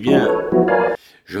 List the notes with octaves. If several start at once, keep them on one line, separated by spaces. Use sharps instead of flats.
F3 G#3 C#4 D#4 F#4
A4 B4 C#5
F3 F#3 B3 E4 F#4
A#4 B4 C#5 D5 F5 G#5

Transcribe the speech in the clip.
bien, je